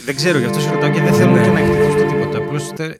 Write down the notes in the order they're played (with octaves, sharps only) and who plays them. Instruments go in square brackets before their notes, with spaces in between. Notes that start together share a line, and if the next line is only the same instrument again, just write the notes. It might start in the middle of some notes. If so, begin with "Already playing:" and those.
[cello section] D3 G3 F4 A4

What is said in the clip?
Δεν ξέρω, γι' αυτό σε ρωτάω και δεν θέλω Ναι. ούτε να εκτεθείς ούτε τίποτα. Απλώς